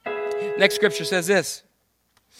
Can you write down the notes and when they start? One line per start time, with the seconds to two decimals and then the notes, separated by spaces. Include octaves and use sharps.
0.06 G#4 B4 E5 F5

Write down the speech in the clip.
Next scripture says this